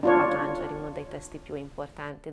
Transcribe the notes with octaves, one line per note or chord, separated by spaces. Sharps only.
D4 F4 C#5